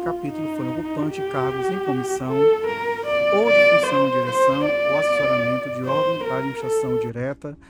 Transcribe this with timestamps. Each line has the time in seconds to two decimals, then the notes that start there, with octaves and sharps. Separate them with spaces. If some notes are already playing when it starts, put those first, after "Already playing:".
Already playing: F4
0.29 D#4
1.09 G4
2.28 A4
2.68 A#4
3.07 D5
3.47 D5
3.87 C5
4.26 C5
4.65 D5
5.85 C5
6.24 A#4
6.64 A4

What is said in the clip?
capítulo forem ocupantes de cargos em comissão, ou de função, direção ou assessoramento de órgão da administração direta,